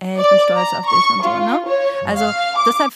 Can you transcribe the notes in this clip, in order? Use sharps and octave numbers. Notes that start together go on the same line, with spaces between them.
D5
A#5
C#6
F4
C#5
F5
D6